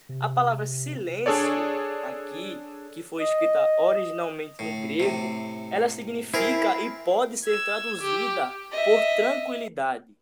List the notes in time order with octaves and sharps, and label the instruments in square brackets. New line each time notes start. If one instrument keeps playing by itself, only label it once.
[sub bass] C3
[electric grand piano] D4 G#4 A4 C#5 D5
[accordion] D#5
[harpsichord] A2
A2 C3
[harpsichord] C4 G#4 A#4 [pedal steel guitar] E4
[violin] E6 G#6
G4
[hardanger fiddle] D#5 E5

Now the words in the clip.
A palavra silêncio, aqui, que foi escrita originalmente no grego, ela significa e pode ser traduzida por tranquilidade.